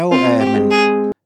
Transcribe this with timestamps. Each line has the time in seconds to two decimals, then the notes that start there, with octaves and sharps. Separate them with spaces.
0.11 C4 F4
0.40 G4
0.55 G#3
0.70 G#4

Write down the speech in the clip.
jo, at man